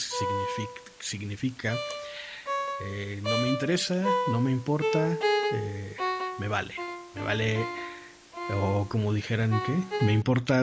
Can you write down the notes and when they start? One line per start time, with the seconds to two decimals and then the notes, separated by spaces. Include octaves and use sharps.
0.12 B4
1.69 D5
2.47 C#5
3.25 D5
4.04 B4
4.81 A4
5.21 G#4
5.99 F#4
6.78 F4
7.16 D4
7.56 F4
8.35 F4
9.51 F#4
9.91 G#4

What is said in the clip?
significa, significa eh, no me interesa, no me importa, eh, me vale. Me vale, o como dijeran que, me importa